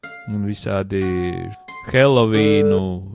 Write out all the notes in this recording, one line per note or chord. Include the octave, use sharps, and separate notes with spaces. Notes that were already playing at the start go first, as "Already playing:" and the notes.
F5
F#4
C6
D3